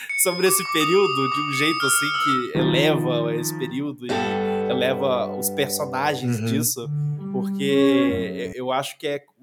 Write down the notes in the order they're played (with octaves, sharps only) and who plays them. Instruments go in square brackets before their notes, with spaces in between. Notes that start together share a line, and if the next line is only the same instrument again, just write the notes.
[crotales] C#7
D6
D6
D#6
D6
C#7
F6
E6
[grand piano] D#3 F3
[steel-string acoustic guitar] G2 G3 B3 A4
[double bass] D3
G3
C#4
F#2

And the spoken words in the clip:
sobre esse período de um jeito, assim, que eleva esse período e eleva os personagens uhum. disso, porque eu acho que é